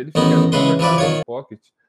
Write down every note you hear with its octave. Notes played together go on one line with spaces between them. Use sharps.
A1 D#3 B3 D#4
C#3 E3 G#3 B4 C6
E3 F3 B4 D5
D#3 F4 C#5